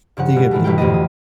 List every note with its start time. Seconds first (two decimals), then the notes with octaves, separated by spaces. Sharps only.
0.17 G2 C#3 F3 F#5
0.36 B2 G#3
0.51 D#3 E3 G3 A3
0.64 A1 B2 B4 G5
0.78 F2 D3 F#3 A3 D#5
0.94 D#6